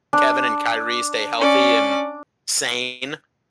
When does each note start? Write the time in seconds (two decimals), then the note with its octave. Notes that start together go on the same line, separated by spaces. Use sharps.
0.13 D4
1.39 C#4 D5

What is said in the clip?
Kevin and Kyrie stay healthy and sane